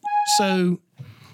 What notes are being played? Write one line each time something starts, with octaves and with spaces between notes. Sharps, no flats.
G#5